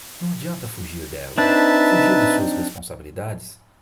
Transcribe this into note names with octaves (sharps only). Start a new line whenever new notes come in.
C4 D4 D#4 B4 E5 A5